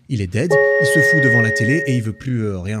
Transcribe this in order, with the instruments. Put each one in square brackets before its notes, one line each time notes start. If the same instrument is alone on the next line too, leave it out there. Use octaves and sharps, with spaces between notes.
[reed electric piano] G#4 C#5 [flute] A#6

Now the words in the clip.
il est dead, il se fout devant la télé et il veut plus euh, rien